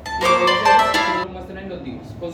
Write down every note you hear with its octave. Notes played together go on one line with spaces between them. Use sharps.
A5
A#3 C5 C#5 D6
D5 B5 C6
C5 D5 A5
E5
E4 D5 F5